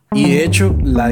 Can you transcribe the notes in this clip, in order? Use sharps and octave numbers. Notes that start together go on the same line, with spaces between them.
G#3
F3
G2
D2
G#1
A#3